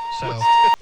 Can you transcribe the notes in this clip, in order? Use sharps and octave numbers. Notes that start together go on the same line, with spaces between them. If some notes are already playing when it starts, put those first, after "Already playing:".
Already playing: A#5
A#5